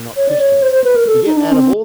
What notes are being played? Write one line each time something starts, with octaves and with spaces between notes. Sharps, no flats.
C#5
D5
C#5
C5
C5
B4
A#4
A4
D#4
D4
C4